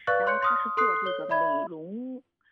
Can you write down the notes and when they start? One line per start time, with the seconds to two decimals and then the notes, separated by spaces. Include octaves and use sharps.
0.07 B4 D5 F5 C#6 F#6 A6
0.26 C#5 C6 F#6 G6 C#7
0.42 C6 D#6 F6
0.77 A4 C6 D#6 F#6 C7
1.06 C#5 G7
1.29 D5 E5 B5 G#6